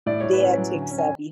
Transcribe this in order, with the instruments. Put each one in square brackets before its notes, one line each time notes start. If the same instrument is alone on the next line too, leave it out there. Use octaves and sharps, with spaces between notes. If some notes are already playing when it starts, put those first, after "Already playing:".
[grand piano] A2 D5
A2 C#5
B4
C#4
C#5
F#3
D3
G#5
C#4
G#5